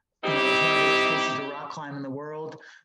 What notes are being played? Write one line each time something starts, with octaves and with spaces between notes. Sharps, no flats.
G3 C4 D#4 E4 G4